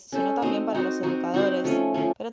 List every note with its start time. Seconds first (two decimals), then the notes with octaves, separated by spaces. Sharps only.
0.12 C#4 A4 C5
0.42 C4 D#4 F#4 C5
0.73 C4 D#4 F#4 C5
1.03 C4 D#4 F#4 C5
1.34 C4 D#4 F#4 C5
1.64 F3 A3 C#4
1.94 F3 A3 C#4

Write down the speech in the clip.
sino también para los educadores, pero